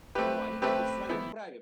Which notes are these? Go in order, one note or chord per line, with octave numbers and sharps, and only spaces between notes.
A3 C4 G4 B4
A3 C4 G4 B4
E3 B3 E4